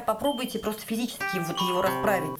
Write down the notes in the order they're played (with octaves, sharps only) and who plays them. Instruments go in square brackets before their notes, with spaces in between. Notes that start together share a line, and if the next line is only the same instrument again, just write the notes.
[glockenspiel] G7
[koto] G4
[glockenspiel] B5 C#6 F#7
[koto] C3